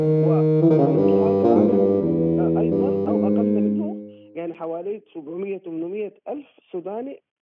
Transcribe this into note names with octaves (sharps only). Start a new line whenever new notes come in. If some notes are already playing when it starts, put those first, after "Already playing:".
Already playing: D#3
E3
D#3
C#3
D#3
G2
A#2
G#2
G2
E2
G2
G#2